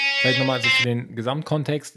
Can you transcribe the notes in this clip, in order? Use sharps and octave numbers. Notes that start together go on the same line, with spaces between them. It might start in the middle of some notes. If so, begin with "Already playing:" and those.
Already playing: C#4
C4